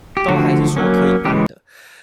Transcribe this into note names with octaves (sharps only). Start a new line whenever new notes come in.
G4
D3 F3 A3 F#4
F#3 A#3 C#4
C#3 E3 G#3 G4